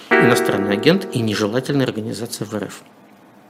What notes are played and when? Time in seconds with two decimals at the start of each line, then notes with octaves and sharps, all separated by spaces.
0.11 A#3 E4 F#4 G4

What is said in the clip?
иностранный агент и нежелательная организация в РФ.